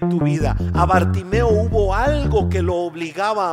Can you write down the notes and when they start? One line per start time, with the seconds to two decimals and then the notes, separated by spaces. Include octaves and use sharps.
0.02 F3
0.21 D3
0.41 G1
0.60 F2
0.75 D#2
0.93 F#2
1.33 C2
1.50 F2
1.72 F1
2.07 A#1
2.24 D2
2.40 F2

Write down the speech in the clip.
tu vida? A Bartimeo hubo algo que lo obligaba